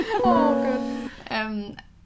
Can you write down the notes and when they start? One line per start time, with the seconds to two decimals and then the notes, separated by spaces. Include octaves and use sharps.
0.19 B4
0.25 A#3
0.31 C#5
0.36 C#4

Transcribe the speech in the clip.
Oh Gott. Ähm,